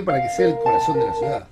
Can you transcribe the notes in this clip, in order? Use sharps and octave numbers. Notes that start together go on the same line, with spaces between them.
F5
A#4
A5
A#4
F5